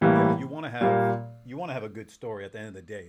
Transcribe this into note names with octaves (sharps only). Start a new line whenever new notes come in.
A2 E3 G3 A#3
A#2 G3 A#3